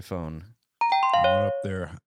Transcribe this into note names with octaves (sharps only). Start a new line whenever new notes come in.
A#5
G5
C6
F5
C#5